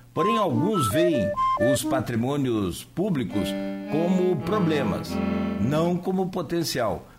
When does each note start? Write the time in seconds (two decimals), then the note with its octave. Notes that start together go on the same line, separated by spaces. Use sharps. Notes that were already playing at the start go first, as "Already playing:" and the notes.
0.17 C6
0.52 D4
0.73 E6
0.92 D#5
1.11 D5
1.36 C6
1.59 D5
1.83 D#4
3.30 G3 D4
3.86 G#3
4.41 G#2 E3
5.07 F2 G3 A3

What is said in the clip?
Porém, alguns veem os patrimônios públicos como problemas, não como potencial.